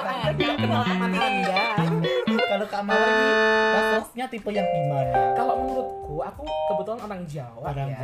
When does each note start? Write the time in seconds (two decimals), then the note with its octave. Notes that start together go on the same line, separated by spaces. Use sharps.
0.23 D2
0.40 D4
0.58 A2
0.86 F#3
1.21 G5
1.56 D5
1.78 E3
2.04 F#4
2.27 A3
2.39 F5
2.90 A3 A5 D#6 F#6
4.55 C5 D5 F5
5.14 G4 G5
6.46 D#5 G5 A#5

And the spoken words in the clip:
Anda tidak Kamu kenal mati. teman Anda. Kalau Kak Mawar ini ras-rasnya tipe yang gimana? Kalau menurutku, aku kebetulan orang Jawa Orang ya.